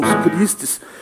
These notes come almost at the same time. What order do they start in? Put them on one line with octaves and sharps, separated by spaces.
A2 B3 G#3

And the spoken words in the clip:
tristes,